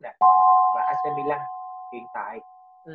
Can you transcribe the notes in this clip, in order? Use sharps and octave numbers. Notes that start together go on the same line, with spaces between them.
F#5 G#5 C6